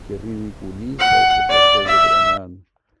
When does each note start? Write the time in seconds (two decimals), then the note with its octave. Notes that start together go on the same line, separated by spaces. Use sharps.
1.00 F#5
1.49 D5
1.87 E5